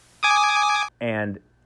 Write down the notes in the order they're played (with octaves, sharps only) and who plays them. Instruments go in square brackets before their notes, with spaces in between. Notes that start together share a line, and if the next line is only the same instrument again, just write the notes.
[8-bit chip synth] G#5 D6 D#6